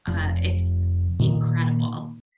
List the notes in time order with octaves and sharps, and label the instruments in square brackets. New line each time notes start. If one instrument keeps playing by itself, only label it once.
[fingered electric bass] F1
A#2 D#3 A#3